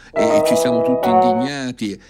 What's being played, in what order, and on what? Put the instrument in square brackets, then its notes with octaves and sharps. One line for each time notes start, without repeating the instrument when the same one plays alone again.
[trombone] D#3 [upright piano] E5
[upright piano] D#5
[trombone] E3
[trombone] F#3 [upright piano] F#5